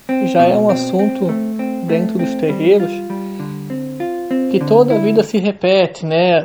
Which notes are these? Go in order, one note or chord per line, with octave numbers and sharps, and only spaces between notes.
C4
B2
C4
C4
A3
C4
A3
C4
G3
F4
G3
D3
C4
F4
C4
D3
E4